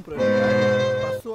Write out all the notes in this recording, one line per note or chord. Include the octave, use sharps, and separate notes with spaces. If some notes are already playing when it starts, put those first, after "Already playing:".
G#2 B2 C5